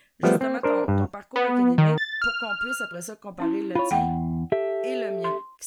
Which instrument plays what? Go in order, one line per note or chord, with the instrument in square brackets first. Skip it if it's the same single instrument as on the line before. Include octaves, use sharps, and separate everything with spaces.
[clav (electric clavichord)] F3 G3 A3 B3
C4
D4 A#4 C5
G2
[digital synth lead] B3
D#3
A6
F6
[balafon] C#4 E4
[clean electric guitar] F4 C#5 [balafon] B5
[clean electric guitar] E2 [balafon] F#5 G5
[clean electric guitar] G4 A4 E5
[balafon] C6